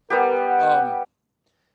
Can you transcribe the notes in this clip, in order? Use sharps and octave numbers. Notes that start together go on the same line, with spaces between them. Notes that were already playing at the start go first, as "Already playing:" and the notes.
G3 B3 G4 A#4
F#5